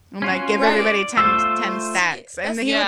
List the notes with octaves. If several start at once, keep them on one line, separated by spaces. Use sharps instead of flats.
C#4 F4 F#4
D5
A3 F4 C5 E6